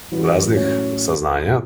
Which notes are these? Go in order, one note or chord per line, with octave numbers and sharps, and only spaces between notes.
E3 G3 C#4 F#4 B4
A2 F#3 C#4 F#4 C#5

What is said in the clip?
raznih saznanja.